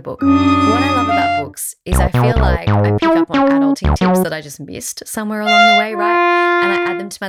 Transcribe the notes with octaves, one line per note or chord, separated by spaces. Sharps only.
F#2 C#4 D4 D#6
F5
C2
B2
C2
G#2
E4
C#4
D2
F#3
F5
F4